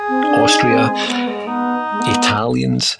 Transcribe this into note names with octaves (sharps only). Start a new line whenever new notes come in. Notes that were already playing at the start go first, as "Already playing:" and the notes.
Already playing: G#4
C4
D#4
D4
D#4
C4
G#3
B3
G#3
B3 D#4
G#3
B3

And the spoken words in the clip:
Austria, Italians,